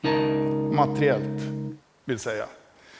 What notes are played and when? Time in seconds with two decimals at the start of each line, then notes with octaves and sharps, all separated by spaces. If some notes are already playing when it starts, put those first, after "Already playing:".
0.04 C#2 D#4 A#4 A5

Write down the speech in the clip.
Materiellt, vill säga.